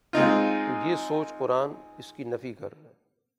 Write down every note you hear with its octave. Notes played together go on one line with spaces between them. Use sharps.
G#3 C4 D#4 F4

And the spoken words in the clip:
تو یہ سوچ قرآن اس کی نفی کر رہا ہے